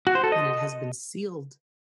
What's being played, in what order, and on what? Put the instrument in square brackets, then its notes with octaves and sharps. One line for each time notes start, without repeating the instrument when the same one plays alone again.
[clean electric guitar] F#4
C5
A4
D#5